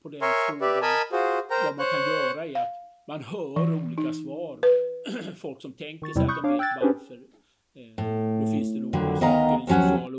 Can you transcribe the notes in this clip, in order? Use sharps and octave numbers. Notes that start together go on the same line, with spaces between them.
A#4 C#5 E5 G#5 C6
G4 B4 D5 E5
A#4 D#5 G#5 A5 B5
F4 F#4 G#4 C5
A#4 C5 G5 A#5
C5 C#5 F#6
F5
E3
D#4
B4
D#3 C#6 A6
E2 C3 F#3 G3 E4
B5 C#6 D#6 F#6 G6
D4 C#5 F5 D6
G5 E6 F#6 G#6 A6
C#4 D4 G4 G#4 B4 C5
A2
F2 D3 D#3 F#3
D2 D#3 B3 D#5 F5 A#5
D#2 F3 F#3 C#4 F#5